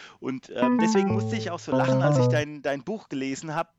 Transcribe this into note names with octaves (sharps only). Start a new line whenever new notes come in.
B3
A3
G3
A2
C3
C3
D3
C3
B2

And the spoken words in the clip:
Und ähm, deswegen musste ich auch so lachen, als ich dein, dein Buch gelesen habe